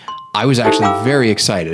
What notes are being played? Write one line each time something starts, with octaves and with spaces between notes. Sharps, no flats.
C6
D#4 E4 G4 A4 C5 E5
F5 G5 A#5 B5 D6 E6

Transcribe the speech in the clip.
I was actually very excited.